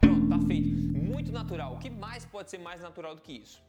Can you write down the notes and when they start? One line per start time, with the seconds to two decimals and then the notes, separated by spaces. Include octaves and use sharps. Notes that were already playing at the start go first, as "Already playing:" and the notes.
0.03 E1 A3 C#4 D4